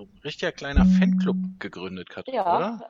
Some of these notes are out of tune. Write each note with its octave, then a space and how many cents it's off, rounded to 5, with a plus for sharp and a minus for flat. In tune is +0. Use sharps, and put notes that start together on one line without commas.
F#3 +10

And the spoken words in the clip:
richtiger kleiner Fanclub gegründet, Katrin, ja, oder?